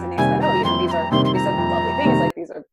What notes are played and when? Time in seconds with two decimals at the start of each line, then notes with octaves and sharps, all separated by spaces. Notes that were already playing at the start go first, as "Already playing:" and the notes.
Already playing: F2
0.18 C3 D#3 G3 G#5
0.41 A#5
0.64 F2 C6
0.88 C6
0.91 A#5
1.12 C3 D#3 G3 C6
1.25 C6
1.34 A#5
1.58 F2
2.05 C3 D#3 G3